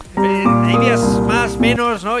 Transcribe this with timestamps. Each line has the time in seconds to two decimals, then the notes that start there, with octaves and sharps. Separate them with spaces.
0.17 G3 A#5
0.45 A#2 D6
0.74 A#3 D#6
1.02 C2
1.31 G3
1.60 A#2